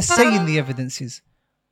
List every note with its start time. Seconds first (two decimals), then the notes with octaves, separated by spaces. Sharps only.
0.10 F4
0.17 A#3
0.24 D#4
0.31 G4